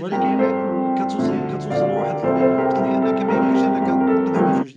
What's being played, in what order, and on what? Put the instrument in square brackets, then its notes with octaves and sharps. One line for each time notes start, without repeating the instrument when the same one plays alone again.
[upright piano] G2 F3 C4 G4 A#4
A4 C5
G2 F3 C4
D2 D3 F3 A3
D2 D3 F3 A3 D5 F5
G4 A#4
C2 C3 G3 A4 C5
A4 C5
G4 A#4
C2 C3 G3 G4
A4
G2 F3 C4 G4 A#4
G4 A#4
G2 F3 C4 G4
A#4
A4
G1 G2 F3 A3 C4 G4 A#4